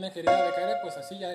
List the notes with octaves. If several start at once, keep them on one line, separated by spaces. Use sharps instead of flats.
C#5 F5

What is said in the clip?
mi querida Becaria, pues así ya,